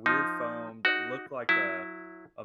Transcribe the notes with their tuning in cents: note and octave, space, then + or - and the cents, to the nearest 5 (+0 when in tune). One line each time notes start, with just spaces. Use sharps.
F3 +0 D#4 +0
D#4 +0 F#4 +0
F#3 -10 E4 +0